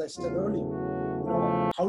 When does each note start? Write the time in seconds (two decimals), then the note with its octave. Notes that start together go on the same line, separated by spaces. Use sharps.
0.16 E2 C#3 F#3 A3 F4
0.71 F#4
1.25 E2 C#3 F3 A3